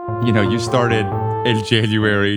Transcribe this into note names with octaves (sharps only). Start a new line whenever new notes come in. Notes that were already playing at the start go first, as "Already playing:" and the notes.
Already playing: F4
A2
A2
A#2
A2 G4
G2
A2 A4
G2